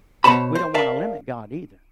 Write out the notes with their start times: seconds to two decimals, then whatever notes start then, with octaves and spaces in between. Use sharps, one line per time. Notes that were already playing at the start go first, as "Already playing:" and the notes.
0.24 B2 C5 C#5 A5 B5
0.55 C5
0.74 A#4 D5 E5 F5 A5